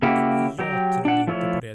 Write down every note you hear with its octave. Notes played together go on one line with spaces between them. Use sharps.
C#3 A#3 E4 F#4 G4
F#3 G4 G5 A#5
D4 F#5
F3 A3 E4 F4 C#5